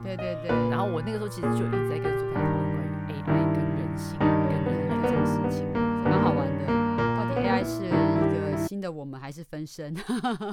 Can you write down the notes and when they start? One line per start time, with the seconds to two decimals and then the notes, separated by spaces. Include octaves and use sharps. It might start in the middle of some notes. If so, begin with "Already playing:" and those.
Already playing: A#2
0.19 D#5
0.49 A#2 B4
1.43 A#2 G#4
1.73 G4
2.05 G4
2.36 G2 D#3
3.27 G2 D#3 E4
4.20 G2 D#3 D#4
4.44 C#4
4.66 B3
4.89 A#3
5.04 B3
5.13 G2 D#3 A#3
5.44 B3
5.75 A#3
6.05 G2 D#3 B3
6.16 A#3
6.25 B3
6.37 C#4
6.68 A#3
6.98 A#2 A#3
7.29 C#4
7.36 B3
7.44 A#3
7.52 B3
7.60 E4
7.91 G2 D#3 E4
8.16 E4
8.21 G4
8.53 E4